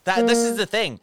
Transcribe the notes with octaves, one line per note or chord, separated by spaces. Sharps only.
A#3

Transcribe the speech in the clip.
That this is the thing.